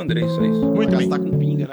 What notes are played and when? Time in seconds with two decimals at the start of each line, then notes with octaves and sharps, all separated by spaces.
0.09 E3
0.22 C5
0.40 A3
0.63 C#4
0.88 F#3
1.33 D3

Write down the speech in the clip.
Andrei, só isso. Muito Vai bem. gastar com pinga, né?